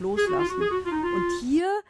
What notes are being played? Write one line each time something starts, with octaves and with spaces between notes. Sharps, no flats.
G#4
F#4
F4
F#4
G#4
F#4
F4
D#4
F4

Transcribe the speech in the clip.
loslassen. Und hier